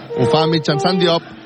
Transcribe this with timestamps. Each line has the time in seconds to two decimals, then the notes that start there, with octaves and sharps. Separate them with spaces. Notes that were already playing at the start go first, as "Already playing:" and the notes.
0.10 A#4
0.70 G4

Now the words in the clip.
Ho fa mitjançant Diop.